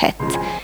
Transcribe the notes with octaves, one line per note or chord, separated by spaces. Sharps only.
C#2 C#3 F3 G#3 C6
G#5